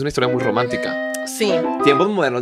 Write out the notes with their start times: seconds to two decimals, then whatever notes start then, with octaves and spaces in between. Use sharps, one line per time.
0.22 B3 D#4 B4
0.32 C4
0.38 C5
0.43 B3
0.53 B4
0.69 D#5
0.85 C4
1.42 C4
1.48 B3 D#4 E5
1.64 C4 E4 A5
1.79 E4 G4 D#6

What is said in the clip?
una historia muy romántica. Sí. Tiempos modernos.